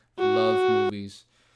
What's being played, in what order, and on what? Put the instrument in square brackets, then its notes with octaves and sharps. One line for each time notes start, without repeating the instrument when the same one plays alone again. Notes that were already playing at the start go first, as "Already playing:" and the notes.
[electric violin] F#4